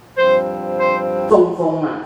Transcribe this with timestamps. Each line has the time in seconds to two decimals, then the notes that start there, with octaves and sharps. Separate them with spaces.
0.17 G2 F3 C4 C5
0.78 C5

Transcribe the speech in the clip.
中风啦？